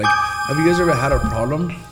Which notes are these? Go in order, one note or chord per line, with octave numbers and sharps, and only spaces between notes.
G#5 D6 D#6 G6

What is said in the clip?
Like, have you guys ever had a problem?